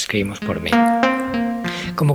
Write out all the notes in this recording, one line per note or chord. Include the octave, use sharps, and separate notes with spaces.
A#3
G#3
A#3
C4
A#3
F3
F3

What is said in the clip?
escribimos por mail. Como